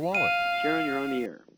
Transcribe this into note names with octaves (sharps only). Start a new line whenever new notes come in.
F5 D#7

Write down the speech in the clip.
Wallach. Sharon, you're on the air.